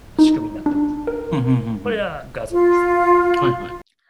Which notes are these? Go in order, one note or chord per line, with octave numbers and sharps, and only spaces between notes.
D#4
D4
A#4
F4